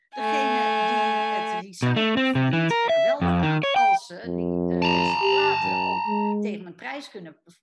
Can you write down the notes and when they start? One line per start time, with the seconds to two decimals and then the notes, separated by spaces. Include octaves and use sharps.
0.16 A3 G#5
1.83 B2
1.96 A3
2.17 C4
2.35 C3
2.53 E3
2.71 A#4
2.89 E5
3.22 F2
3.43 D#3
3.63 C#5
3.76 G5
4.25 F2
4.82 A5 A#5
5.22 G4
5.60 F#2
6.07 G#3